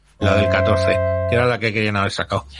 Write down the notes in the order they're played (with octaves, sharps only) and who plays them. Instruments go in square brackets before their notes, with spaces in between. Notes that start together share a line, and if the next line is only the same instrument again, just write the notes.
[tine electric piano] F#2 [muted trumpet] C5 [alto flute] E5